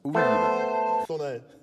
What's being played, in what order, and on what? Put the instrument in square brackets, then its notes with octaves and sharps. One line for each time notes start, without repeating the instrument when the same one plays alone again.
[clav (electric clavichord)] A3 B3 [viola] C5 [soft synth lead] A5